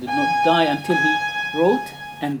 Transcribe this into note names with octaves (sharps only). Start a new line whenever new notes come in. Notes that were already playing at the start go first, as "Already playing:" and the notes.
G#5
G#5
G#5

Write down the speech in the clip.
did not die until he wrote and